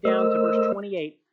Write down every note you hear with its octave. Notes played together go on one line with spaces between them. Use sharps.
A3 A#4 C5 D#5 E6